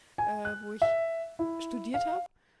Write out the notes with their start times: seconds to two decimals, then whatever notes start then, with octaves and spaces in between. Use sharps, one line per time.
0.18 G#5
0.45 F#6
0.82 E5
1.39 E4
1.94 F5